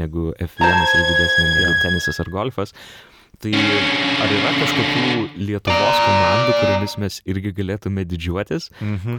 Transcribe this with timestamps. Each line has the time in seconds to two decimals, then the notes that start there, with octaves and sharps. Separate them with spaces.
0.61 C5 A5 A#5 G#6
3.53 D3 C#4
5.68 D5 A#5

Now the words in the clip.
negu F1 ir didesnį negu ja. tenisas ar golfas. Tai ar yra kažkokių Lietuvos komandų, kuriomis mes irgi galėtume didžiuotis, mhm.